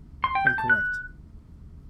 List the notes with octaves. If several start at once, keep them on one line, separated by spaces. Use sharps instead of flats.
C6
G5
G6
A5
F#6